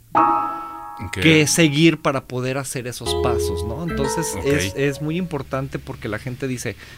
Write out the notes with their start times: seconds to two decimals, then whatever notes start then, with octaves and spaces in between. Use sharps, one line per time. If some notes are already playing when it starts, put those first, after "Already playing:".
0.15 G#5 A#5 C#6 D#6 E6
3.06 E2 F4 G#4 B5
3.88 C2 A3 E6 G6 B6
4.04 A4 B4 A5 A#5
4.46 C#5